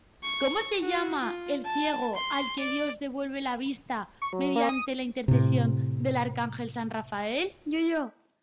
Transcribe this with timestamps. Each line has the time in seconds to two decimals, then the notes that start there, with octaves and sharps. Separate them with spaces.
0.24 C#6
0.82 F#4
1.21 F4
1.65 A5
2.15 C6
2.60 D5
4.22 C#6
4.33 F#3
4.56 A#3
4.69 D#6
5.28 A2 C3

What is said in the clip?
¿Cómo se llama el ciego al que Dios devuelve la vista mediante la intercesión del arcángel San Rafael? Yo, yo.